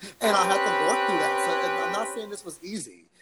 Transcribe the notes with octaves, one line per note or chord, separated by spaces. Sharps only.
C4 C#4 G4 B4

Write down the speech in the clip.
and I had to work through that. So, I'm not saying this was easy.